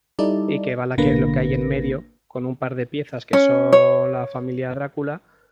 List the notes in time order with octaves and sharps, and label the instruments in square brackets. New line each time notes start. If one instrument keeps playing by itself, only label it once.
[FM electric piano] G3 D#4 E4 A4 D5
A1 B2 D3 A#3 B4 A#6
[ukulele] C#4
C#5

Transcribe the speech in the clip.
y que Valaquia es lo que hay en medio con un par de piezas que son la familia Drácula,